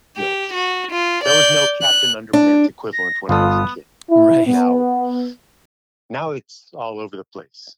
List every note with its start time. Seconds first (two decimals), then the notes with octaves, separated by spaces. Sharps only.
0.17 G4
0.53 F#4
0.91 F4
1.24 D5 G6
1.82 F#6
2.33 D4
2.92 A#6
3.29 G1 B3 F4 A4 D#6
4.11 E4
4.47 B3